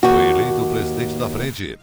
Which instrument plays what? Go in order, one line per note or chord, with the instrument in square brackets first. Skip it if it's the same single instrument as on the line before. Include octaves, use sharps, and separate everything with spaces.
[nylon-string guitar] D#2 F#4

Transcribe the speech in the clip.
foi eleito presidente da frente.